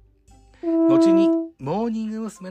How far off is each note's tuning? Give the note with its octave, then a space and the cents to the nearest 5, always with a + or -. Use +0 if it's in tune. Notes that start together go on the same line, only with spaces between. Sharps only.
E4 +0